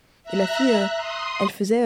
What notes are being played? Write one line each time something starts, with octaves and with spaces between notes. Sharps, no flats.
E5 A#5 F#6
C6 D#6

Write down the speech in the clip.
Et la fille, euh, elle faisait...